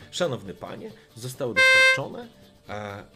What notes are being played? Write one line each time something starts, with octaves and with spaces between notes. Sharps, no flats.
C5